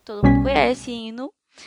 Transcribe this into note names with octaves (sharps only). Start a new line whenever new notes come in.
B1 B2 G3 C#4 G#5 B6